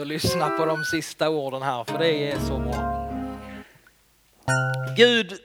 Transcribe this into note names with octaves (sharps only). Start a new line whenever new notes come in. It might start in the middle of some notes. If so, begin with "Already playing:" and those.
F#4 C5
E4 G4 E6
F#6
C#3 G#3 D#4
C#2 G#2 A#3 E4
C5 F5
G#3 C4
C3 F6 F#6